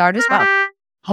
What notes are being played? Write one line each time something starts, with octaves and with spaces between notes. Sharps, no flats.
A#4
C4
G4